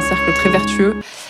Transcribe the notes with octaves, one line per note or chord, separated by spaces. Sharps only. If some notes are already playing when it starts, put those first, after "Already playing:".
Already playing: C#2 C#3 G#3 C#4 E4 C#5
C#3 G#3 D#4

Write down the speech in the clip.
cercle très vertueux.